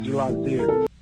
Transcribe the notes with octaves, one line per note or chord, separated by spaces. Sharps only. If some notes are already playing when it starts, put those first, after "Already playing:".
Already playing: A2
E3 G3
A#4
C3 A4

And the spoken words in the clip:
de lazer,